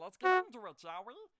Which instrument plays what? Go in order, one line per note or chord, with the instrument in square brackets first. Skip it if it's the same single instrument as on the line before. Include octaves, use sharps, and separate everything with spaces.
[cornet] F#4